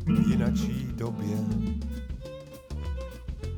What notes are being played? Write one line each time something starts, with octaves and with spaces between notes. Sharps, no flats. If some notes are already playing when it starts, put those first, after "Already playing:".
D#3 E3 F#3 G3 A3 A#3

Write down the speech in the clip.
jinačí době.